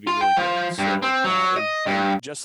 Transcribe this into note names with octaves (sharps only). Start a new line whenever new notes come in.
F4
G5
F3
G2
C4
F#3
D#5
G2